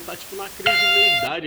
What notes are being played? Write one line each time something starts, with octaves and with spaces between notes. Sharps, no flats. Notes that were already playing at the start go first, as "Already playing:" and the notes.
F5